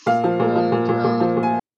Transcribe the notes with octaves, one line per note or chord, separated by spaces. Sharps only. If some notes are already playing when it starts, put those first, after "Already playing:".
A#2 F5
F3
A#2
F3
A#2
A#2
A#2
F3
A#2
G#5